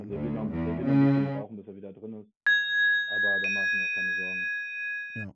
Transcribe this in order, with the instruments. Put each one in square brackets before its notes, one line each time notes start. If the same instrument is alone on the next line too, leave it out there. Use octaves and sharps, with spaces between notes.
[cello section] D2
E2
C#3
[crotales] G#6
D#7